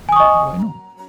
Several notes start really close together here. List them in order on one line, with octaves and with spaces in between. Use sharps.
G#5 D#6 C#6 D#5